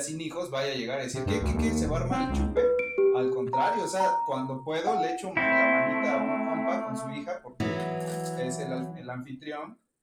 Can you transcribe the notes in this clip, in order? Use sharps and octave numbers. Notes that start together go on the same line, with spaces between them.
C3
G2
D2
D#2
E1
C4
C#2
B4
D7
G4
A#5
A#5
F#5
A3 C4 E4
E3 F#3 B3 E4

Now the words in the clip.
sin hijos vaya a llegar a decir, ¿qué, qué, qué? ¿Se va a armar el chupe? Al contrario, o sea, cuando puedo le echo la manita a un compa con su hija, porque como es el, el anfitrión,